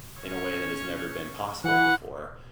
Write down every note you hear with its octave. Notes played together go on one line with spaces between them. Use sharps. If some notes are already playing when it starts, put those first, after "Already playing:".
C#4 C#5
E3 B4 F#5